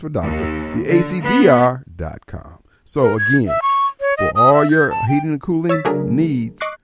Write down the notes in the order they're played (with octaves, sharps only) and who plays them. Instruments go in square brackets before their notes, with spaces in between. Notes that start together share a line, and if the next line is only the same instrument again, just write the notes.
[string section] D#2
D3
B3
[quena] A#4
G#6
E5
C#6
C#5
D#5
D#6
E5
G6
A5
G5
[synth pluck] C#5 E6 A6 B6
C#3 F#3 A3 D4 G#4 A#4
D#5 C#6 D6 F#6 C7